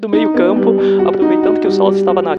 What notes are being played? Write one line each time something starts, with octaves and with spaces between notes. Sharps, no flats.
D#4
B3
G3
G3
F#4
D#4
F#4
G3
G3
F#4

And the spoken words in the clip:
do meio campo, aproveitando que o sol estava na